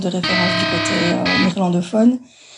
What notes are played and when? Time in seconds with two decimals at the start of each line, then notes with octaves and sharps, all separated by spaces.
0.24 D#4 E5
1.26 G#4 B4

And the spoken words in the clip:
de référence du côté euh, néerlandophone